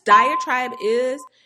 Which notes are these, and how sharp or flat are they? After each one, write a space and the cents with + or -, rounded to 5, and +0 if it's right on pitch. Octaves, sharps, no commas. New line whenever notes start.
C6 -25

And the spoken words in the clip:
diatribe is,